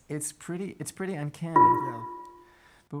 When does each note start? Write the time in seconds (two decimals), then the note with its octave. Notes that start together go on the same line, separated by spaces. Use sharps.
1.56 F4